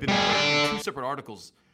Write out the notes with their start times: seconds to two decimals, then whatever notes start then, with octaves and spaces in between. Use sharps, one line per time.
0.08 G3 G#4
0.32 A4 D5